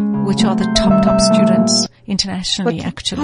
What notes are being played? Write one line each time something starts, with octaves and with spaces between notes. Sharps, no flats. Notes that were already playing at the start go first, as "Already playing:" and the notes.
Already playing: G#3 C#4
C#3
F#3 A3 C4
C3 C5
E5
D#3 G3
E5
C3 E5
E3 A3
A#2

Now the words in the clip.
which are the top, top students internationally, actually.